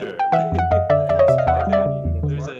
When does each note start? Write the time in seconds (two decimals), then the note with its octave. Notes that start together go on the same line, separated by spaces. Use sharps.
0.19 G5
0.32 E3 E5 F#5
0.52 F2
0.59 F#5
0.71 F#2 D#5 F5
0.90 D3 D5 E5
1.09 F2 D5 E5
1.19 C#5 D#5
1.28 C3 D5 E5
1.38 D#5 F5
1.47 E2 E5 F#5
1.60 D#5 F5
1.67 G3
1.72 D5 E5
1.86 C#3
2.05 E2
2.23 D3